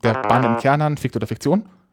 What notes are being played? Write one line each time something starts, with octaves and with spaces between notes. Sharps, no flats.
B2
C3
G#2
C3
A#2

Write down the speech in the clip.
der Bann im Kern an, Fikt oder Fiktion.